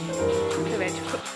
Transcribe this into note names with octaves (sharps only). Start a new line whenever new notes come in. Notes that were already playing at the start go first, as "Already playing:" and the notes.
Already playing: E3
C5
G2 A#4
E3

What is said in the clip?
preveč